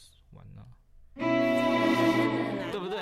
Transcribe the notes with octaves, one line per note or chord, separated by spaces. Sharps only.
B2 C#4 E4